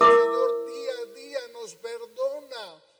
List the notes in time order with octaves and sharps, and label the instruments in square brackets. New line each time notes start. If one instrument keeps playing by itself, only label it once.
[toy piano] E4 A#4 E5 D6 E6